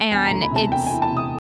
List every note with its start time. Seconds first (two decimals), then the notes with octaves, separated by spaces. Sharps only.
0.11 E1 G#5
0.26 D2 A#5
0.41 B5
0.51 C3 A5
0.71 E1 G5
0.87 G#5
0.92 E3
1.02 A5
1.12 C3
1.17 D#6